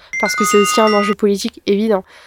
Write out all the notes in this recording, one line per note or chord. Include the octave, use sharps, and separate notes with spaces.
C7
F#6
D#6
F7
D#6
B6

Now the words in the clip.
Parce que c'est aussi un enjeu politique évident.